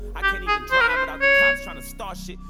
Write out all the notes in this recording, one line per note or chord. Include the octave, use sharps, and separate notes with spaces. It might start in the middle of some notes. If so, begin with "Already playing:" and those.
G4
G#4
C5
A#4
B4
C5
C#5